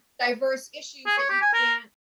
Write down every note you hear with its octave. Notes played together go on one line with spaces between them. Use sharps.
G#4
C#5
G4
G#5
A#4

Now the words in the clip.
diverse issues that you can't